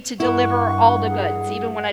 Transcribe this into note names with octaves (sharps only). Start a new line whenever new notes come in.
G2 E4 A#4 F#5 C#6
G#4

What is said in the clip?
to deliver all the goods, even when I